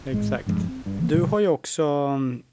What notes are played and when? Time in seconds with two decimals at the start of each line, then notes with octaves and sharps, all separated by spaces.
0.12 G#1 A2 G#3
0.46 E1 G2 F3 G#3
0.68 C4
0.86 G2
0.99 E3 F3 G#3 A#3
1.14 A#2 C#3 E3 G3